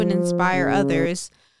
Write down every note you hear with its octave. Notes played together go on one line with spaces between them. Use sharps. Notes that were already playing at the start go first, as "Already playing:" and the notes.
Already playing: F3
C#3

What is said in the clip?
and inspire others.